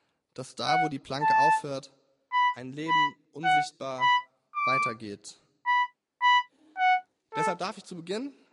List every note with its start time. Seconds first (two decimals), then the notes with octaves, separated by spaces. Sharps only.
0.67 F#5
1.22 A5
2.33 B5
2.89 B5
3.44 F#5
4.00 B5
4.56 D6
5.67 B5
6.22 B5
6.78 F#5
7.34 A4